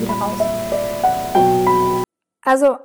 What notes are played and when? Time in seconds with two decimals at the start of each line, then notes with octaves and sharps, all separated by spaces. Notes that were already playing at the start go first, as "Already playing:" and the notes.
Already playing: A#2 G3
0.09 B5
0.40 E5
0.72 D5
1.04 F#5
1.35 B2 F#3 G5
1.67 B5